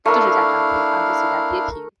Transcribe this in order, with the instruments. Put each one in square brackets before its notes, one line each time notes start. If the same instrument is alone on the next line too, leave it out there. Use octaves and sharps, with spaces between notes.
[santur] A3 A#4 [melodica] D4 E4 F5